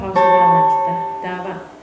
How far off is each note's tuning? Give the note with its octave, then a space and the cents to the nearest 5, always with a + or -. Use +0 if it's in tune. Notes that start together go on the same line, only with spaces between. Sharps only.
G4 +0 C#5 -15 A5 +20